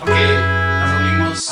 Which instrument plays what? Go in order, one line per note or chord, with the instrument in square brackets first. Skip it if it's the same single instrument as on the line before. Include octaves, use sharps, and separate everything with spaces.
[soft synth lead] F#2 [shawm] E4 [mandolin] G#4 B4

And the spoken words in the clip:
porque nos reunimos